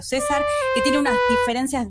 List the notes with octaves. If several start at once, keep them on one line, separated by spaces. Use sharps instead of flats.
D5
C5
B4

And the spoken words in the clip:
César, que tiene unas diferencias